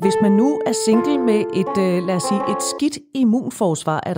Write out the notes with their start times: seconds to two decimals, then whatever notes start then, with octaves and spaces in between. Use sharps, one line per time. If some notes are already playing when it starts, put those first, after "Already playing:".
0.02 A4
0.93 F4
1.66 C#4
2.23 C4
2.40 C#4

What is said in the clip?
Hvis man nu er single med et, øh, lad os sige, et skidt immunforsvar, er